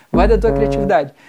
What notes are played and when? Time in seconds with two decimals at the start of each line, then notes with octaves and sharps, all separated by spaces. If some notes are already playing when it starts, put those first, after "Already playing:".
0.14 G1
0.47 C#3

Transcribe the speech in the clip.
Vai da tua criatividade.